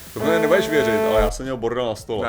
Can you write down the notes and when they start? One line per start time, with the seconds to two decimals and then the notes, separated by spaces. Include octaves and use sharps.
0.21 A3
0.70 A3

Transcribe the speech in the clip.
To mi nebudeš věřit, ale já jsem měl bordel na stole.